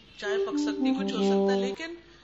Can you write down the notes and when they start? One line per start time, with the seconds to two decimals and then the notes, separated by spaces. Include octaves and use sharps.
0.24 G4
0.51 D4
0.79 C4
0.97 G3
1.15 G3